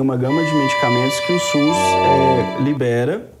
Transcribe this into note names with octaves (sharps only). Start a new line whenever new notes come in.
D5 B5
F#2 E4 A5